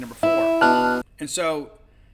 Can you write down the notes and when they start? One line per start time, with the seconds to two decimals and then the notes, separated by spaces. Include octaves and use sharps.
0.23 E4 E5
0.61 B2 D4 A5 F6 F#6